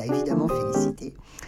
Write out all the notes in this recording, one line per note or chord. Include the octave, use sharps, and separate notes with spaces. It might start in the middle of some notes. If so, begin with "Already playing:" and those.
D4 F#4 G#4 D5
E3 F3 A3 A#3 E4
D#2 A#2 G4 C5 D#6
D#3 G#3 B3 C#4 G4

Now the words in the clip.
a évidemment félicités.